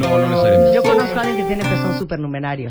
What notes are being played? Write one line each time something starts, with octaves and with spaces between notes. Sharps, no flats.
F3
A4 A#4
F#3
G4
C3 D4